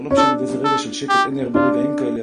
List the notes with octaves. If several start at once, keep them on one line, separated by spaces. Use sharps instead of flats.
C#4
D4 A4
A4
G4
D4 F4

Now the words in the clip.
לא משנה באיזה רגע של שקט, אין לי הרבה רגעים כאלה,